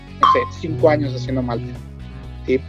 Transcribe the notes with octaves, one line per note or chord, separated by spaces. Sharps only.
C6
B2